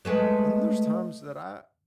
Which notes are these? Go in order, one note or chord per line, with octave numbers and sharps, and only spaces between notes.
G#3 A3 B3